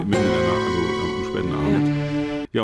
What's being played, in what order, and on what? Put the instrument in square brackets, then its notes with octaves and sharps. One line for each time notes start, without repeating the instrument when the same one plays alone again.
[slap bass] A2 [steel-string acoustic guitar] F#4 C5 F#5 [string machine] B5 C#6
[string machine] D3 D4